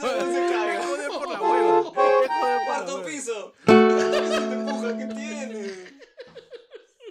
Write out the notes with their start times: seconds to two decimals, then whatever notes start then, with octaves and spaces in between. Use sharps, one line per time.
0.13 F4
1.41 F4 G#4 A4
1.97 G#4 C5 C#5 G5
2.29 G5 A#5
3.68 A3 F#4